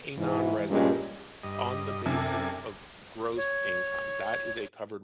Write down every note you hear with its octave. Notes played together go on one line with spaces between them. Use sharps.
G#2 E3
G2 A#2 G3 G#3 C#4
G2 D#5
F#2 C3 D4 A4 G#5
C#5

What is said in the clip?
a non-resident on the basis of gross income. That is a covered